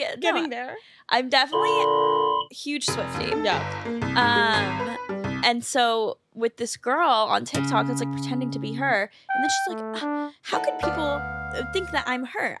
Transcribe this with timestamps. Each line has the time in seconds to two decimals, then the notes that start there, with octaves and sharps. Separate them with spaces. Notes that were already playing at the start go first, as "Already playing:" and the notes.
1.53 A#2 D3 B5 C6
2.88 F1
3.15 D#2
3.32 A4
3.52 G1
3.85 A#3
4.02 C2
4.21 G#2
4.36 G#3
4.53 G#1
4.80 B4
5.09 G3
5.24 C2
7.54 C#3
9.30 G5
9.69 A3
10.01 D4
10.53 D#4 E4 A4 F#5
10.83 D2 B3 D4 D5 F5